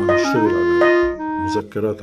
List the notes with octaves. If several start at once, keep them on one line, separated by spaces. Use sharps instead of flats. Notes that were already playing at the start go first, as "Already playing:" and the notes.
Already playing: F4
D#5
C#4
D#4
F4
D#5
D#4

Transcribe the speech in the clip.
عم يشتغل على مذكرات